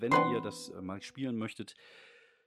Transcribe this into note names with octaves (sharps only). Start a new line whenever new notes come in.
E3 B3 C4 D4 B4 C6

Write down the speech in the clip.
Wenn ihr das äh, mal spielen möchtet,